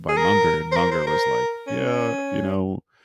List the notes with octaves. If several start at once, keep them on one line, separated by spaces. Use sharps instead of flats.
G#4
A#4
C5
A#4
C5
A#4
C#4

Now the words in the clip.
by Munger, and Munger was like, "Yeah, you know,